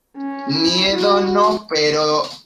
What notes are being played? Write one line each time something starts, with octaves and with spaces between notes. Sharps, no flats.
C#4
E4
F#4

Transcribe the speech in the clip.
Miedo no, pero